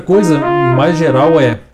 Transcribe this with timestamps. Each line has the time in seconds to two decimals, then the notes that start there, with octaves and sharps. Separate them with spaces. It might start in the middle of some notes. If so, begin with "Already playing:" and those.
0.13 D#4
0.43 F4
0.74 D#4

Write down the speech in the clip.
coisa mais geral é